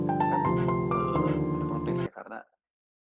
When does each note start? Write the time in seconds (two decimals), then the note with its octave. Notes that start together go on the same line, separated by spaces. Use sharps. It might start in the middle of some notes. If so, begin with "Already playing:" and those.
Already playing: G2 D3 F3
0.09 G5
0.20 A5
0.33 A#5
0.45 D2 C3 F3 C6
0.68 C6
0.91 D6
1.15 D#2 D3 F3 C6
1.87 C3 F3